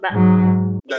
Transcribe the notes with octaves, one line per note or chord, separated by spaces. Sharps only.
G#2 F#3